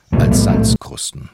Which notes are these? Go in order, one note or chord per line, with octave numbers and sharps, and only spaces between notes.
B1 A2 F3 A3
G3 B3
A3 C4